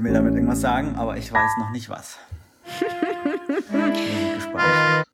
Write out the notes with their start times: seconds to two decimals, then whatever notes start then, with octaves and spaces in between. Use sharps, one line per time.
0.08 A1 C#4
1.35 A5 B5 D6 G#6 A#6
2.66 F4
3.69 G#3 D4 E4
4.14 E4
4.58 D#3 F4 B4 D#5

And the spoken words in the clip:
mir damit irgendwas sagen, aber ich weiß noch nicht was. wir sind gespannt.